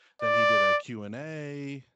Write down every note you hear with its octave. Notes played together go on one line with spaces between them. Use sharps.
D5